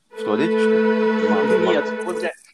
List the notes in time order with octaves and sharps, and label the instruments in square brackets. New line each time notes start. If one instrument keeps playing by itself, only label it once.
[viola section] A3 A4 B4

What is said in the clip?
В туалете, что ли? Макс. Нет, возле,